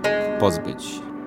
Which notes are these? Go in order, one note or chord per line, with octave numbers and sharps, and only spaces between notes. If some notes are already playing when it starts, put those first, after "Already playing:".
G#3